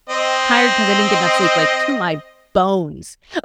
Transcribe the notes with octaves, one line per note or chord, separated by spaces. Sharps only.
C4 D#5